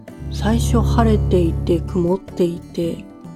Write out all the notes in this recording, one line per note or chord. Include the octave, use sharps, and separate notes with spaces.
G#1 C#2